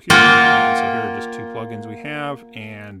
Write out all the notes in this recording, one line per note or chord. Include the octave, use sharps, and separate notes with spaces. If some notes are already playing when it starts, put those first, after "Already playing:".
A#3 F4 F#5 G5